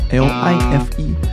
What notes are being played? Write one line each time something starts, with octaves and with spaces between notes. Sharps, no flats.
B2